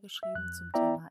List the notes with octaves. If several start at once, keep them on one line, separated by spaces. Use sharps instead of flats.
E5
F2 F#6
B3 E4 D5 E5 G5 A#5